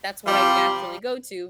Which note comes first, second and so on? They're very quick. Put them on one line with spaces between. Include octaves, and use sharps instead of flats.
F3 G3 C3